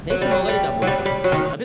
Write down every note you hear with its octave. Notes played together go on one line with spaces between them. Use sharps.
F#3
G3
F#3
G3
F#3
G3
G3
F#3
D#3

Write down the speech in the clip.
Ya semoga dikabulkan. Tapi